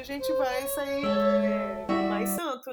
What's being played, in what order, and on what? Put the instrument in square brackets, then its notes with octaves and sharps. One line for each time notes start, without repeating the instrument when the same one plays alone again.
[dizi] C5
C#5
[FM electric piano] G#3 [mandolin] A4 E5
[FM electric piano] G3 E4 [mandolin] F#4 E5 [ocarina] D5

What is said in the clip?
a gente vai sair é, mais santo,